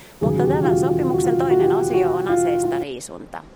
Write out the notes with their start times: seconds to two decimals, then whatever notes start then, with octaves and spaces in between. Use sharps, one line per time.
0.21 E1 D#2 C#3 F#3 G#4
0.38 F#4
0.44 G4
0.63 F4
0.66 F#4
0.90 F4
1.14 F#4
1.24 F4
1.50 F#4
1.60 G4
1.94 F#4
2.29 F4
2.64 F4